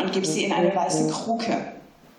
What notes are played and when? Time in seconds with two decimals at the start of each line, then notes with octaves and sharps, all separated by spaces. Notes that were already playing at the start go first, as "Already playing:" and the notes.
0.24 D#3
0.57 F3
0.90 D#3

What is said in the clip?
und gib sie in eine weiße Kruke.